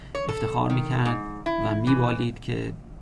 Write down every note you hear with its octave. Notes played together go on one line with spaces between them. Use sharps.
C#5
A4
D#3
G#2
E4
E3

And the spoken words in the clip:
افتخار می‌کرد و میبالید که